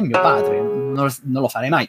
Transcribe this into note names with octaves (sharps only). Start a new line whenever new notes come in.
C#3 E3 F#3 B3 G#4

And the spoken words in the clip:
mio padre, non, non, lo, non lo farei mai.